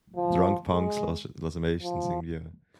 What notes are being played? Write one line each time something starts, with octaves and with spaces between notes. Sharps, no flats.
F3
G#3
F3